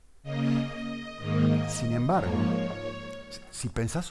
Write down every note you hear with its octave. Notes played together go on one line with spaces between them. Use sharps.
C#3 A#3 D#5
G#2 D#3 A#3
G#2 F3 A#3 C#5